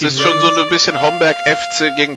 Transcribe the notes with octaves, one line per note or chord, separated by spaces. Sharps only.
D5
F5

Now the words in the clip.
Das ist schon Ravens. so ein bisschen Homberg FC gegen